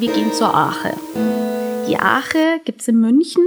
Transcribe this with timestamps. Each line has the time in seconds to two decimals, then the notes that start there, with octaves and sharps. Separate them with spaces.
0.06 D#4 E4 G#4 A#4 C5 D5
1.14 A3 B3 G#4